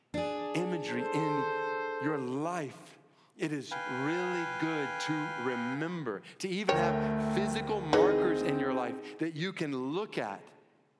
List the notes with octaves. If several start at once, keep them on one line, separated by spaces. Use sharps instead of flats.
D4 G#4
A4 C5
B4 F5 G5 G#5
D2 A3 A#4 C#5 G5
E3 C4 D#4 G#4 C#5 D#5